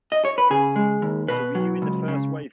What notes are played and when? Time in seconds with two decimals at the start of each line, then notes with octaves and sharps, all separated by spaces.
0.12 D#5
0.25 C#5
0.38 B4
0.50 C#3 G#4
0.76 G#3
1.02 D#2
1.28 B2 B4
1.55 F#3
1.82 C#2
2.08 C#3